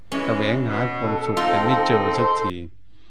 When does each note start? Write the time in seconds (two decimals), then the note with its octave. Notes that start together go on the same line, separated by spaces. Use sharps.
0.12 E3 G#3 C#4
0.68 B2
1.04 A4
1.37 C4 D#4 F4
2.14 C5